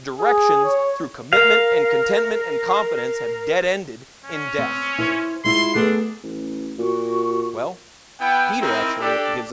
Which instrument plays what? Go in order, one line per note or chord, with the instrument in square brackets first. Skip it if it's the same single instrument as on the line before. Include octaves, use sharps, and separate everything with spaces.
[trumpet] G#4
C#5
[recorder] A#4 [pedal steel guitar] F5
[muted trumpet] C#4
[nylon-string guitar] C4
E4 C5
[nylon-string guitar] G#3 E4 F4 [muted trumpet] C6
[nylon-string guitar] A3 B3 G#4 [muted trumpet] D4
[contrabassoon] A1
[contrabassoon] A#2 [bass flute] F#4
[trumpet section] B3 E4 G5
C4 D#4 E4 A#4
D4 G4 A4 D5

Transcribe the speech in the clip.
directions through commitment and contentment and confidence have dead ended in death? Well, Peter actually gives